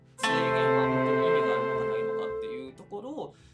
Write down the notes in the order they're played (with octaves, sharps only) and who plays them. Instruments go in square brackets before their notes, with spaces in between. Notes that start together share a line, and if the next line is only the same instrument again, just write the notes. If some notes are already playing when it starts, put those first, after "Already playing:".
[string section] C3 [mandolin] A3 [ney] A4 [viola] C5